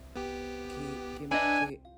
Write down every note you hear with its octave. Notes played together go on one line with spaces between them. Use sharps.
B3 G4
D4 B4 D#5 E5 F#5 G#5